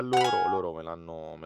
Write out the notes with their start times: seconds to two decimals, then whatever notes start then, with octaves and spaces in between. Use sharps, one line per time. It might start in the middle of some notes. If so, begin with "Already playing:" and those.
0.13 F#5
0.17 F6
0.21 B5
0.24 G#5